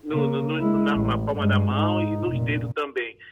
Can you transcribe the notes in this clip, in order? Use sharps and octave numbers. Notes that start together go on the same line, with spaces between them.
C#3 A#3
G#3 E4
A1
G2 G#3
G#2 D#4
F1 A#2